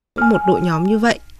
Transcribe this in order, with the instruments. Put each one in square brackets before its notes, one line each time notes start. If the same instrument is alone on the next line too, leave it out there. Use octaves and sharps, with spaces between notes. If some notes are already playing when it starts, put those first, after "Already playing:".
[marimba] G#5 F6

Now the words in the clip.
một đội nhóm như vậy